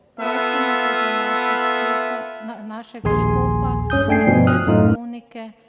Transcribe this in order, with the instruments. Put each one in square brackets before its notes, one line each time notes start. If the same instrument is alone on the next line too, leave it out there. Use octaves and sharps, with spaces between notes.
[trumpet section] B3 F4 A4 E5
[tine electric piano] A#1 D#2 G#4 G#5 C6
G2 C#4 D#6 G6
A3 D4 G5 G#5 C7
G2 B2 F3
D#6 F6 F#6
F#2 A2 A3 D#4 F4